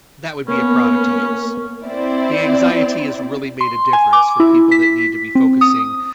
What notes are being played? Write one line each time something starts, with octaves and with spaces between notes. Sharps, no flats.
A#3 B3 C#4
C4 E4 D5
C6
G#5
D6
E4
B6
C4
D#6